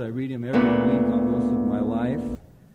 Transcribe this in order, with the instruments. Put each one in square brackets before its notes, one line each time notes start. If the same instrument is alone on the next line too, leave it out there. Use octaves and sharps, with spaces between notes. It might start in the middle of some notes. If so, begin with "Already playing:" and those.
[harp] D2 A#2 B3 B4